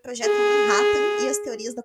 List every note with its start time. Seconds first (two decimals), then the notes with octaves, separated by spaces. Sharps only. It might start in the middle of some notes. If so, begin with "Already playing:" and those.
0.24 G#4